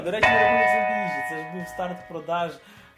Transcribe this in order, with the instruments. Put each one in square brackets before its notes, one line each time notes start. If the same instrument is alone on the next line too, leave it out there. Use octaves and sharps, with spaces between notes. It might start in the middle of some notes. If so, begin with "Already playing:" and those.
[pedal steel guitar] D#5 F#5 G#5 A5 B5